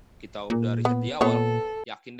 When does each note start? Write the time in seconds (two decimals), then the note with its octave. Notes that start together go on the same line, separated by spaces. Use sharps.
0.50 A#2
0.85 B3
1.21 A#2 B3 A4 C#5